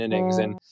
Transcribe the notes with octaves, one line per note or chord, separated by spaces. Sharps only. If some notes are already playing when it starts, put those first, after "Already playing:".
F#3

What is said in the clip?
innings and